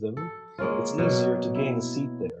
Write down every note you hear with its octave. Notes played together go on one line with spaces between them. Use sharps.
A4
G#3 A#3 C#4 F4
B2 F#3 A#3
E4